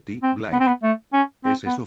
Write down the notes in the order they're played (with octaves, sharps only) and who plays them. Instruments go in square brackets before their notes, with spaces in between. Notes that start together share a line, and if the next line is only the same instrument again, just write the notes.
[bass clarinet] C4
B3
C4
B3
A3
C#4
C4
B3